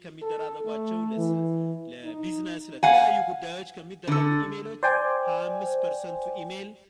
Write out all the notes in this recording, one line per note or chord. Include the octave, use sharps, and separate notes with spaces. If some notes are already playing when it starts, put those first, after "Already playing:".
A4
A3
E3
D#4
F5 F#5 G#5
D3 A4
C5 D5 G5 G#5